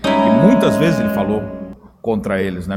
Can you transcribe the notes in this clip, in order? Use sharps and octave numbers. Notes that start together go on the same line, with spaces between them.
F#2 G3 G#3 C#4 D#4 E4